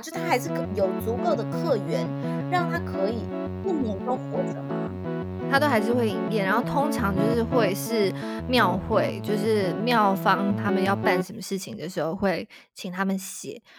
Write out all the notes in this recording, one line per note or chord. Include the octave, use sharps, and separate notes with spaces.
E3 B3 E4
C#3
E3 B3 E4
F#2
F#3 A3 E4
F#2
F#3 A3 E4
C#3
E3 B3
C#3
E3 B3
C#3
E3 B3
C#3
E3 B3
F#2
F#3 C#4 E4
F#2
F#3 C#4 E4
F#2
F#3 A3
F#2
F#3 A3
C#3
E3 A3 C#4 F#4
C#3
E3 A3 C#4 F#4
F#2
E3 B3 F#4
F#2
E3 B3 F#4
A2
A3 C#4 F#4
A2
A3 C#4 F#4
E3
A3 C#4
E3
A3 C#4
E2
C#3 E3 C#4 E4
E2
C#3 E3 C#4 E4
C#3
A3 E4
C#3
A3 E4
E2
B2 A3 C#4 E4
E2
B2 A3 C#4 E4
A2
E3 C#4 F#4
A2
E3 C#4 F#4
E3
B3 E4
E3
B3 E4
A2
F#3 C#4 F#4
A2
F#3 C#4 F#4